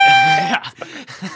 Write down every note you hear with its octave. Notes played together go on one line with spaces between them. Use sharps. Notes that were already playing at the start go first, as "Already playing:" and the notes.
Already playing: G5